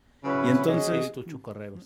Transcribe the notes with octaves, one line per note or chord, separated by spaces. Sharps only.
C#3 F#3 C#4 E4 B4
F#3 C#4 G#4 D#5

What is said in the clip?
Y son entonces... Espíritus chocarreros.